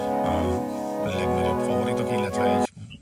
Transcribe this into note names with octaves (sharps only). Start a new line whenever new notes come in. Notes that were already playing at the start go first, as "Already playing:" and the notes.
Already playing: C#3 G#3 B3
D#4
D#4
F#4
D#4
D#5
B2 G#3 B3 C#5
B4
C#5
D#5
C#5
B4
B2 G#3 B3 C#5
B4
G#4